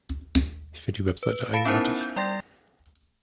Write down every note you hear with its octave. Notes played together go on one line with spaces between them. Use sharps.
B4
F5 A5 B5 A6 C#7 D7
B3 C#4 D#4 E4 A#4 C5
G6
G3 D5 G5 C6 A6 A#6